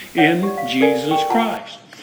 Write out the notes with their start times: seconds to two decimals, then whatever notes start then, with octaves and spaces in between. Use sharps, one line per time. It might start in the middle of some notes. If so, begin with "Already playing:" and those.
0.18 C#5 E5 F#5
0.43 G4 D5
0.58 F5
0.81 A4 A#4 D5 G#5
1.11 G5 C#6
1.30 F4 F#5 A5 A#5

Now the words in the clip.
in Jesus Christ.